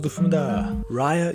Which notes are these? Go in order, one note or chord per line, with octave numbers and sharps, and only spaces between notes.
F#3
G#3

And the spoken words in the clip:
do filme da Raya